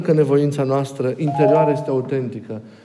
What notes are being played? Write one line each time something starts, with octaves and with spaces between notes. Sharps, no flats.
F5
G#5
D#5
E5
A5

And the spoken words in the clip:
că nevoința noastră interioară este autentică.